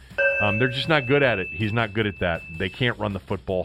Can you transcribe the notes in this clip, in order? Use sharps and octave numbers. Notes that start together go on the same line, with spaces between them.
C#5 E7